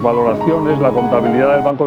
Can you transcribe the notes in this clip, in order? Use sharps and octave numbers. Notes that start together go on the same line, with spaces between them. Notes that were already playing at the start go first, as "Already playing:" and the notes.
Already playing: C#3 C#6
B5
G#3 D#4
A#5
C#3 G#5
F#5
G#3 D#4
F5
F#5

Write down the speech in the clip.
valoraciones, la contabilidad del banco